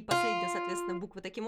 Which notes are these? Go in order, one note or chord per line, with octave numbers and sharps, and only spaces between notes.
F4